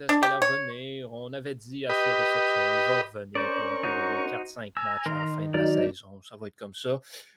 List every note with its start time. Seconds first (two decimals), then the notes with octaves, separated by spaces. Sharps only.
0.09 D4
0.23 G4
0.42 C#5
1.89 G4 B4 D#5
3.35 C#4 A#4 C5 D5 C#6
3.83 D#4 F#4 C5
4.77 G#5 A#5 E6
5.06 D#3 A#4 C6
5.54 F#3 D#4 A#4 D5